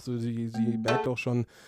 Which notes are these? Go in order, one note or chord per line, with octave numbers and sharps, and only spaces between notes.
A3
A3 G#4 F#5 A5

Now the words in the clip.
So, sie, sie merkt auch schon,